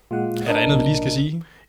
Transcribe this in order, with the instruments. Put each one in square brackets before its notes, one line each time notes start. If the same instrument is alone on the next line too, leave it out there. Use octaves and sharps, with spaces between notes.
[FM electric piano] A#2 G#3 F#5 [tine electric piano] F4
[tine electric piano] D4 A#4 D#5
[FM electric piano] B1 A#2